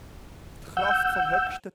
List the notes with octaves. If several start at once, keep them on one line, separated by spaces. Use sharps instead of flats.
F#5 E6 G6